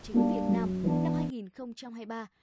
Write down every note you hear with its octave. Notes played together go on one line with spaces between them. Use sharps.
G3 A#3 D4
F#2
E3 B3 D4